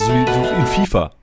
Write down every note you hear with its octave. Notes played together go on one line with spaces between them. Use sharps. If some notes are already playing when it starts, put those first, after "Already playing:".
Already playing: A4
A3
B2 B4
A3
B2